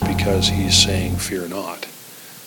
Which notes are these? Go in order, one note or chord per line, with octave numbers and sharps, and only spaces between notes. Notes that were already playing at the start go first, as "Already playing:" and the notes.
F1 F#2 F3 G#3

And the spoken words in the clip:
because he's saying, fear not.